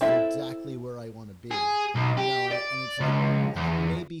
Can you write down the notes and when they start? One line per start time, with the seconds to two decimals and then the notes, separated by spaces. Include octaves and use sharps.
0.01 C4 E4 A4 E5
1.51 G#4
1.95 B1
2.17 G4
2.51 D5
3.00 C#2
3.56 E2